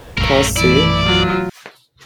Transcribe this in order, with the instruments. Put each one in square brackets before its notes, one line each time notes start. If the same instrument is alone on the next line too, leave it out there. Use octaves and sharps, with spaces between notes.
[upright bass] A#1 F#2 [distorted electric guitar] A3 A#4
[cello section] B2 E3 A3 [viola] E4 [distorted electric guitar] D5
[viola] F#3 F4